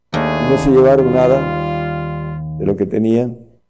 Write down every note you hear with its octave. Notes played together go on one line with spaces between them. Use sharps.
D#2 A3 D4 G#4
G3 F4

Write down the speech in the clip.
y no se llevaron nada de lo que tenían,